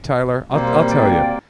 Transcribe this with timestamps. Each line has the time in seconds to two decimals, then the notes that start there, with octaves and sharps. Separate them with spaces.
0.53 B2 G3 A#3 C4
0.92 D5 G5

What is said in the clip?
Tyler? I'll, I'll tell you.